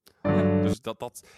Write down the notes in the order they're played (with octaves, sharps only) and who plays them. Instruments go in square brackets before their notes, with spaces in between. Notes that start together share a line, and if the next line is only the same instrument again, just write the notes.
[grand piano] G2 D3 F#3 D5